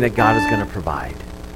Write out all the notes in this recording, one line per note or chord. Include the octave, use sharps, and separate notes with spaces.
D4 A5